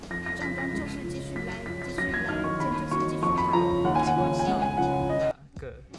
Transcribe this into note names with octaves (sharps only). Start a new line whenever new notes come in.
F2 A#6
A#6
C#3 F3 B6
A#6
C#2
C#3 F3
F#2 B6
C#3 F3 B6
B6
F#2 A#6
G#6
D#3 F#3 F6
C#6
D#2 B5
D#3 F#3 C#6
F2 C#6
B5
C#3 F3 A#5
D#2 F#5
G#5
F#5
C#3 F3
G#5
C#2 F#5
G#5
C#3 F3 F#5
F#5
D#5